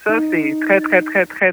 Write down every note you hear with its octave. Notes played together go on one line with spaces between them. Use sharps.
D#4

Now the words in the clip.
ça, c'est très, très, très, très,